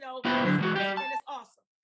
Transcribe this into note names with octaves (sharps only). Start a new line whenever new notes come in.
B3 E4 F4 G4 B4 C5
D3 F#3
E3 G#3 F#4
G3 G4
A5